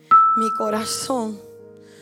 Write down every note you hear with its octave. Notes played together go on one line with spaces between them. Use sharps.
E6